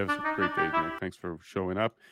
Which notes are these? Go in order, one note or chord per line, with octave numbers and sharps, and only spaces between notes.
D4
D#4
D4
G4
E4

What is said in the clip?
Have a great day, Nick. Thanks for showing up.